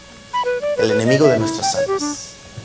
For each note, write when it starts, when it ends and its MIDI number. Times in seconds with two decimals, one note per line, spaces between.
0.33 0.43 83
0.45 0.61 71
0.61 0.74 74
0.77 0.84 71
0.89 0.99 71
1.06 1.16 75
1.23 1.39 76
1.39 1.58 64
1.62 1.70 79
1.75 1.86 73
1.88 1.97 67
2.00 2.12 62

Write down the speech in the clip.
El enemigo de nuestras almas.